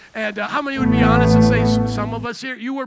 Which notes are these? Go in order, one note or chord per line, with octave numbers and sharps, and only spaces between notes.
A1 A3 B3